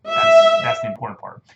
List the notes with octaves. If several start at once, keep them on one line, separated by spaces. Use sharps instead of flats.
E5